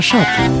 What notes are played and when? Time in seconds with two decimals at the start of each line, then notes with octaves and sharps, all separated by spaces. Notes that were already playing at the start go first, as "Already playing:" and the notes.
Already playing: F5
0.11 G3
0.19 G#3 F#5
0.28 A3
0.37 A#3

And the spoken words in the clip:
Shop,